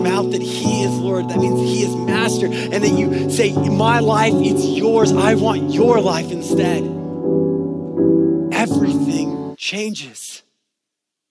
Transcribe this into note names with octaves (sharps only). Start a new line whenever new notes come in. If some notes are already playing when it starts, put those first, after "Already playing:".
Already playing: B2 F#3 A3
B2 F#3 A3
B2 F#3 A3
B2 F#3 A3
G1 G2 D3 F#3 C#4
G1 G2 D3 F#3 C#4
G1 G2 D3 F#3 C#4
G1 G2 D3 F#3 C#4
F#2 E3 G3 B3 E4
F#2 E3 G3 B3 E4
F#2 E3 G3 B3 E4
F#2 E3 G3 B3 E4
F#2 D3 A3 C#4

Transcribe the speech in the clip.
mouth that he is Lord, that means he is master, and that you say, My life, it's yours. I want your life instead. Everything changes.